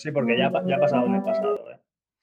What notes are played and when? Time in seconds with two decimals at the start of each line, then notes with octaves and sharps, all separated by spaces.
0.19 A#3
0.37 F#3
0.51 C#5
0.64 F#3
0.75 D5
0.92 B3
1.05 G3
1.26 E5
1.43 G#4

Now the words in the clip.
Sí, porque ya, ya ha pasado en el pasado, ¿eh?